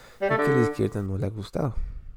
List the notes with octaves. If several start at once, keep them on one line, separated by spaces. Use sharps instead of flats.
G3
A3
D3